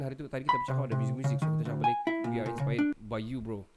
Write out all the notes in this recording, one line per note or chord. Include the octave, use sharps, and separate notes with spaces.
B5
C3
C3
C#3
D#3
D2
G#5
E4
A#2
A#2
C#3
D4